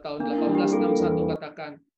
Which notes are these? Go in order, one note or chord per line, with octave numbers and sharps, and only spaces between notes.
A#3 D4
E4
G3
G4
A#3 A4
E2